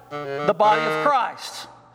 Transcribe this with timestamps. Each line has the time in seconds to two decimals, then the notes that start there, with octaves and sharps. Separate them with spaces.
0.12 D3
0.25 C#3
0.39 D3
0.64 D3
0.71 D#3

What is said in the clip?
the body of Christ.